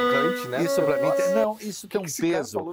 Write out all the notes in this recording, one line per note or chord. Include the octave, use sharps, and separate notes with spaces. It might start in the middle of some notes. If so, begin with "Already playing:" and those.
Already playing: B3
C#4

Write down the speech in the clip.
chocante, né? Isso para mim. Nossa, Não, isso tem um cara peso, falou?